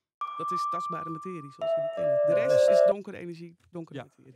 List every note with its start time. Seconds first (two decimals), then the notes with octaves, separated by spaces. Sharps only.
0.21 D6
1.62 E5
1.97 D5
2.32 C5
2.50 D5
2.68 E5